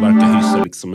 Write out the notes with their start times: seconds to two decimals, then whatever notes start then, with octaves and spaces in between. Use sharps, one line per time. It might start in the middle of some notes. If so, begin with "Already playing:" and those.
Already playing: A3
0.15 C3 G3 D4 G4